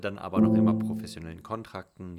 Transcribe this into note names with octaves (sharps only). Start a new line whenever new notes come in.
A2 F3